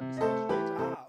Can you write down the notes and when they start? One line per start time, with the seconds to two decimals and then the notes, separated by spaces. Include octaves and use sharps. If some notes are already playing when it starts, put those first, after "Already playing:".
Already playing: C3
0.17 D#5
0.21 A3 A4 C5
0.49 E3 G4 B4
0.78 C3 A4 C5